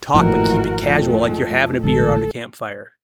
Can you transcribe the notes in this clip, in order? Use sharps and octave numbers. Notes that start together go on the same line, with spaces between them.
G#1 F2 A2 E3 F3 A#3 F#4 A#4
F2 A3
A1 D3 G#3 A4